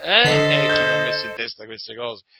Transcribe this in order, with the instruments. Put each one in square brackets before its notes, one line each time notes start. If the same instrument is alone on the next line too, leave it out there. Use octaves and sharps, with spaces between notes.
[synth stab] D3 B6 C7 [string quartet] A4 C5 [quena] D#5
[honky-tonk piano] G6